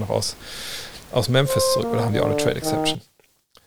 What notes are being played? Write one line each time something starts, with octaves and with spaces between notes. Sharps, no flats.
C5
A#3
D3
D#3